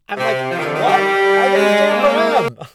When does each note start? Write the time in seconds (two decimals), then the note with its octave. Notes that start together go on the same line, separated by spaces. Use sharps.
0.17 C3
0.51 F3
0.59 D#3
0.66 D3
0.74 D#3
0.86 G3
1.55 G#3
1.91 A#3
1.99 C4
2.07 A#3